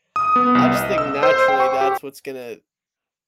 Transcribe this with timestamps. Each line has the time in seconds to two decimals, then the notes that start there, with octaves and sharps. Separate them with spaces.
0.16 D#6
0.36 B3
0.55 C2
0.75 D#5
0.98 E6
1.23 C5
1.48 G5
1.60 C#6
1.81 G4